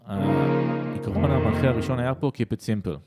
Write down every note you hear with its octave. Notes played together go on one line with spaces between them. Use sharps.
C#3 F3 A#3 D#4
F2 C3 D#3 A#3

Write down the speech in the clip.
שהעיקרון המנחה הראשון היה פה Keep it simple.